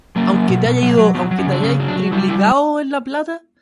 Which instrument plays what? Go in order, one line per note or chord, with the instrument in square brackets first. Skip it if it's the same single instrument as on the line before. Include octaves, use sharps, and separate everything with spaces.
[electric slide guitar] F#3 A#3
F#3
B2
B2
F#3
F#3
F#3 B3
F#3
C#4
C#3 D4
C#3 C#4
F#3
D4
F#3
G3 E4
G3 E4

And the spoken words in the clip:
aunque te haya ido, aunque te hayáis triplicado en la plata,